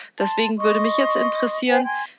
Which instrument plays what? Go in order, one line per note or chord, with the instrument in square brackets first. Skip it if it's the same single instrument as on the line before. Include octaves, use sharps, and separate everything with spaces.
[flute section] A5 C6
D#5 C6 C#6 D#6
C5 G5 G#5
G5 G#5 C6 G#6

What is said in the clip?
Deswegen würde mich jetzt interessieren,